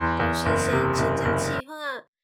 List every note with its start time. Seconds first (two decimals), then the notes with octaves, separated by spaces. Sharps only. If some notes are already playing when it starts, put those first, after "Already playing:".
Already playing: E2 C6
0.20 E2
0.46 F#1
0.73 C3
0.98 F#1
1.25 F#1